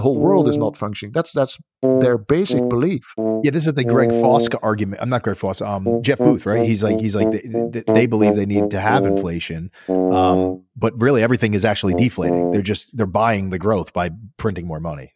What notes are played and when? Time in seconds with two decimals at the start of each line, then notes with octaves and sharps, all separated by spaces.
0.15 D3
1.83 C3
2.50 B2
3.17 A2
3.84 A#2
5.85 A#2
6.19 B2
6.53 A#2
6.87 A2
7.20 A2
7.53 A#2
7.87 A2
8.20 G#2
8.54 G#2
8.88 G2
9.89 F#2
11.90 F2
12.23 F2